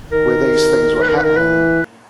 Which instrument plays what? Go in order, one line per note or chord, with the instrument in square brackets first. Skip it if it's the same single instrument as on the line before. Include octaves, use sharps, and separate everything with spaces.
[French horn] D#3 [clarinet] A#4
[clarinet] A#4
B4
A#4
B4
A#4
[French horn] E3 [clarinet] B4